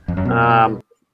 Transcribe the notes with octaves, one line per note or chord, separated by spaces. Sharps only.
F2
F#2
B2